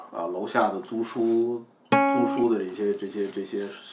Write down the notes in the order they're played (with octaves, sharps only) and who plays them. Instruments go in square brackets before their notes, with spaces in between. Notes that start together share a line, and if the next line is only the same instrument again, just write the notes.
[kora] C#4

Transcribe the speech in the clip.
啊，楼下的租书租书的这些这些这些